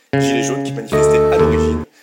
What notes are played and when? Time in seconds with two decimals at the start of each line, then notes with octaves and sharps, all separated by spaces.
0.13 C#3
0.92 D2 A3 A4 D#5
1.39 D#2